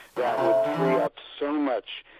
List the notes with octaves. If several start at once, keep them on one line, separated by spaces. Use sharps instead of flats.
A2
B2
C3
D3
E3
F3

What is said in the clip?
that would free up so much